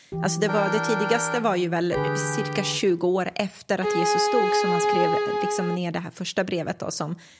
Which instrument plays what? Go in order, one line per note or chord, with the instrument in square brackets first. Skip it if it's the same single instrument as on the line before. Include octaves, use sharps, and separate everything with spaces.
[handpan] E3 G4
[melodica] D4 A#4 G5
[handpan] D3 G#4 B4 [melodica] G4 G5
[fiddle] G#4 G#5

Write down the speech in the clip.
Alltså det, var, det tidigaste var ju väl cirka 20 år efter att Jesus dog som man skrev liksom ner det här första brevet då som